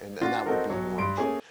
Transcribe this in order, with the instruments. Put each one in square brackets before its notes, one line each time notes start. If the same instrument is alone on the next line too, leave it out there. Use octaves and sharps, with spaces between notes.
[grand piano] D4 F4 F#4
C4 D#4 F#4 A4 A#4
B1 F#3 C#5
G2 C6 D7
A3 A#3 C#4 G#4 G#5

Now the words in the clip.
And, and that would be orange.